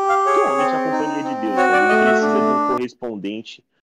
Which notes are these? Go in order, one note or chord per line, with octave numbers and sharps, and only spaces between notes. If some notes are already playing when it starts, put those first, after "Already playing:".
Already playing: G4
F5
G#4 C#5
C4
D#4
C4
F#4 C#5
D5
A3 D#5
E5
D4